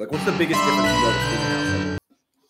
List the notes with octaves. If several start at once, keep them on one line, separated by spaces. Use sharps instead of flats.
F#2 G4
G3 D4 E5 B5 C6
B1 A4 B4 B5 F#6 B6
D3 G6
F#2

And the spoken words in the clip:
Like, what's the biggest difference you notice being in house there?